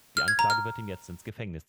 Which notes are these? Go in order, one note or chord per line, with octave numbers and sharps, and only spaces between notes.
F6
G#6
A#5
F6